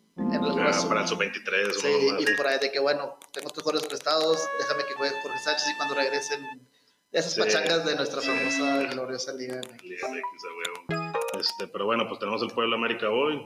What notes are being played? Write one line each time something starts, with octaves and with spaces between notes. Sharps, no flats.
C2 F3 G#3 A#3 B3
G#6 A#6 F7
C#5
A5
C#4 E5
G4 D#5 E5
B5
E3 G#4 E5 D#7
A#4 C5 D5 G#5 D6 D#6
A#5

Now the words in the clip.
en alguna ah, para el sub-23 Sí, y sí. por ahí de que, bueno, tengo tres jugadores prestados, déjame que juegue Jorge Sánchez y cuando regresen esas Sí, pachangas de nuestra sí. famosa y gloriosa Liga MX. Liga MX, a huevo. Este, pero bueno, pues tenemos el Puebla América hoy.